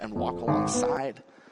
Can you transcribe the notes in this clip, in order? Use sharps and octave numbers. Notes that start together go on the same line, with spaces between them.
F2
G#1
B3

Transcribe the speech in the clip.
and walk alongside